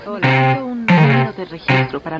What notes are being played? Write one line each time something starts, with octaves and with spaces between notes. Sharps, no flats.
C3
F3
D#3
C#3
C3
C3